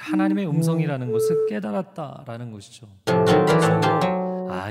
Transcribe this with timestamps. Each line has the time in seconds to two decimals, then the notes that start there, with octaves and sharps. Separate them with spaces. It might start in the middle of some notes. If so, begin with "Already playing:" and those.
0.07 D#4
0.48 E3
1.07 A4
3.07 A2 C3 F3
3.26 D#3 F#3 C4 F4 F#4
3.47 E3 A#4 D5 F5 B5
3.62 A2 C4 A4 C#5 D5 F#5
3.82 C4 F4 G4 C5 G#5 A5
4.01 F#3